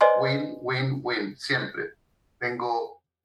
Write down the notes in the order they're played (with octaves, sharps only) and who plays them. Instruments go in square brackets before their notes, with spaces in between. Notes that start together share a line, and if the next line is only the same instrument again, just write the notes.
[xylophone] B4 C5 D5 D#5 G#5 C6